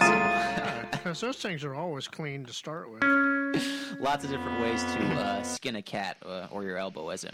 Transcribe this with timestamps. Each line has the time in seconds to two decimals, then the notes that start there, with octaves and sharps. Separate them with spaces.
0.01 C2 G#3 A3 F4 A#5 D#6 A6 D#7
3.02 C#4
4.24 F2 B3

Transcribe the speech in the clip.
So yeah, because those things are always clean to start with. lots of different ways to uh, skin a cat uh, or your elbow, as it